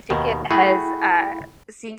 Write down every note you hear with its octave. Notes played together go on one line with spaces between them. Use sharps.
D#2 B2 D#3
A3 E4 F#4 G#4 G5 B5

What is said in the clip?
think it has uh, seeing